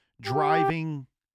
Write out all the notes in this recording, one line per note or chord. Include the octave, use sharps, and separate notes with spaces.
G4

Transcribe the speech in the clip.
driving